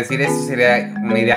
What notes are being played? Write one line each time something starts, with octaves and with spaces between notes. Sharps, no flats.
D#3
B3 C#4 F4 G#4 B4 G#5
G#3
G#3
A#2 G#3 A4 C#5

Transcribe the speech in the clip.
decir, esto sería una idea